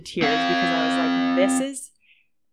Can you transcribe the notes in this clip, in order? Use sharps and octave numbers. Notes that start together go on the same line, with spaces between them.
C4 F5